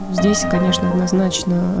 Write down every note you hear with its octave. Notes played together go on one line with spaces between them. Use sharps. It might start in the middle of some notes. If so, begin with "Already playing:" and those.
Already playing: A#1
F2 D#5
F2
C5
F2
A#3 C5
D#2
D#2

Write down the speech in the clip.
здесь, конечно, однозначно